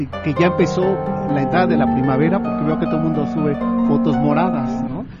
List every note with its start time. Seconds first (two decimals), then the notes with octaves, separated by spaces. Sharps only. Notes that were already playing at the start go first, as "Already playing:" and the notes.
0.12 G2 D5
0.36 D#3 C5
0.59 F#3 A#4
0.82 C3 A4
1.06 G3
1.29 C3
1.52 A#3 G4
1.69 G4
1.75 C3
1.87 A4
1.98 A#3
2.04 A4
2.21 F#3 A#4
2.44 F#2 D#5
2.68 C4 F#5
2.85 D#5
2.90 F#3 F#5
3.14 F#3 D5
3.37 F#3 D#5
3.54 D5
3.60 A#3 C5
3.78 A#5
3.84 C3
4.07 C3
4.13 F#5
4.30 C3 D#5
4.54 C3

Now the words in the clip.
que ya empezó la entrada de la primavera porque veo que todo el mundo sube fotos moradas, ¿no?